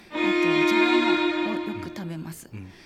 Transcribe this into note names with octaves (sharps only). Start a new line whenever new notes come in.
D#4 F4